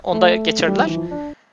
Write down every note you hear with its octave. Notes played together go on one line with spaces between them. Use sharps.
A3
G3
F3
E3
F3
D4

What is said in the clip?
Onu da geçirdiler.